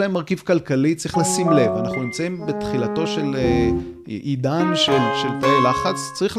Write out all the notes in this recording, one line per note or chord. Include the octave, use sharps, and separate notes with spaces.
F#3 G#5
E5 D6
F#4 C7
G#3
A#1 D#2 C4 F4
D#4
C#3 G#4 C5
C5 C#5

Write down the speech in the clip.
להם מרכיב כלכלי, צריך לשים לב. אנחנו נמצאים בתחילתו של אה, עידן של, של תאי לחץ, צריך